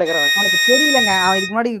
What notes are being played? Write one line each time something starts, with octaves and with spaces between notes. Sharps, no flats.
D#6 A#6